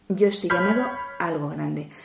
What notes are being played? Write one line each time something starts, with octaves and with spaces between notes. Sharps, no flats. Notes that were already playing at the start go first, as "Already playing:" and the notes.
C#5 B5 F6 G6 B6